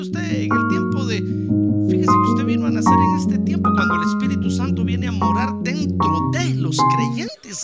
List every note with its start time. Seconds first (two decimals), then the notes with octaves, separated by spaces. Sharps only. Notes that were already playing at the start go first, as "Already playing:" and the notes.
Already playing: F#3
0.11 G#2
0.31 G#2
0.51 A#3 C#6 F6
0.70 F#3
0.89 G#2
1.10 F#3
1.29 G#2
1.49 G#2
1.68 G#2
1.88 F#3
2.08 G#2 C6 D#6
2.27 A#3
2.47 A#3
2.66 G#2
2.86 F#2 A#5 C#6
3.06 F#2
3.26 G#3
3.45 F#2
3.64 G#3 D#6
3.77 F6
3.84 G#3
3.90 C6 D#6
4.04 G#3
4.23 F#2
4.43 F#2
4.63 F3
4.82 F#2
5.02 F#2
5.21 G#3 A#5 C#6
5.41 G#3
5.61 F3
5.80 F#2
6.00 D#3 A#5 C#6
6.19 C3
6.39 C3
6.59 D#3
6.78 C3 G#5 C6
6.98 A#3